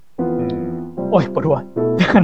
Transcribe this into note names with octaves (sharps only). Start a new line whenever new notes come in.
F2 E3 B3 F4
C3 G3 C4 F4
B2 A3 E4 A4